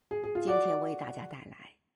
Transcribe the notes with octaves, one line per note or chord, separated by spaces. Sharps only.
G#4
G#4
F4
F#4 D5